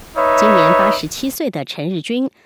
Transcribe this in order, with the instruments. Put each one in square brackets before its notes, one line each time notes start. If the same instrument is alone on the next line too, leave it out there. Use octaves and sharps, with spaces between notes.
[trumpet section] D#4 B4 C#5 E5